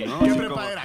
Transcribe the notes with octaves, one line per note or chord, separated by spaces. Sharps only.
C4 D#4